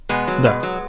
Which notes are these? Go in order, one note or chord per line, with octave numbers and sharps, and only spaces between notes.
B2 G#3 B3
F#3
B2
F#3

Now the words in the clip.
Да,